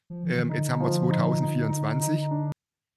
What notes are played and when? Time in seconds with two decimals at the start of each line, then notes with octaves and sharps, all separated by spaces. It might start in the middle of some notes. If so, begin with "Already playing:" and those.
0.10 F3
0.24 E3
0.37 D#3
0.49 D3 D#4
0.80 F3
1.10 D#4
1.40 D#4
1.70 D#4
2.01 D#4
2.31 D4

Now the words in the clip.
ähm, jetzt haben wir 2024.